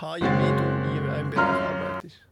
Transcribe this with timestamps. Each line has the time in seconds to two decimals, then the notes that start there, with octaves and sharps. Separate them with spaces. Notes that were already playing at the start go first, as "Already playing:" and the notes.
0.21 F#1 G#3 C4 F#4 C#5 A6
1.36 F#2 C#4 F4 A#5 C6 F6